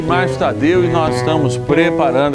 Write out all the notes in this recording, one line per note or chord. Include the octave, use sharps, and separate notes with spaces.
C3
G#2
B2
B2
E3